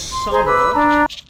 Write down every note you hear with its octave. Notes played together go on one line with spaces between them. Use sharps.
C6
G#4 C5 A#5 C6
B4 B5 D6 E6
D4 A5 A#5